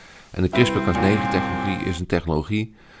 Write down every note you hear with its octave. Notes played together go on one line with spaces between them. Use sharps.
C2 C4 E4 B4
D#2 A#2